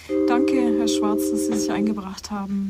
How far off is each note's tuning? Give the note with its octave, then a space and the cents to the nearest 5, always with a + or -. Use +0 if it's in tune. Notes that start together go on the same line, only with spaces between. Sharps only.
D#4 +0 G4 +0 C5 +0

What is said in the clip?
Danke, Herr Schwarz, dass Sie sich eingebracht haben.